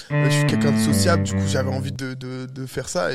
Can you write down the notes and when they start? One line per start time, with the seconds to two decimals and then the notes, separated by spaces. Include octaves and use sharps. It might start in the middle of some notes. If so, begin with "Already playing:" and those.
0.10 D3
0.50 A2
0.89 G2
1.29 G2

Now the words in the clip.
euh, je suis quelqu'un de sociable, du coup j'avais envie de, de, de faire ça